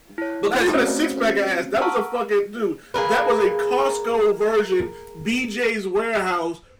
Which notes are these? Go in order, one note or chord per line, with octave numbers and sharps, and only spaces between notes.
E4 C#5
A3 C4 C#4 F#4 C5 C#5
F#5 A5 A#5 C#6 E6 F6
A#3 G#4 A#4 B4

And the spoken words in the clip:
Not even a six pack of ass. That was a fucking dude. That was a Costco version, BJ's warehouse,